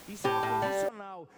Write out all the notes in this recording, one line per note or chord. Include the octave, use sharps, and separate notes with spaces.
A2 G4
A2
G3